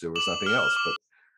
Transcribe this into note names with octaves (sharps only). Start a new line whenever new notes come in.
D6 E7 F#7
F6
D6